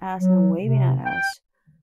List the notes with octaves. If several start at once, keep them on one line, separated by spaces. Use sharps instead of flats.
F#3
C3
G5